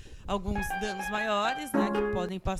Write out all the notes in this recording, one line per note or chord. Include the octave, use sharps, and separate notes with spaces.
G#5
G5
G5
G#5
G#5
G5
G#3 C#4 F4
G#4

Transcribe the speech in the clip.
Alguns danos maiores, né? Que podem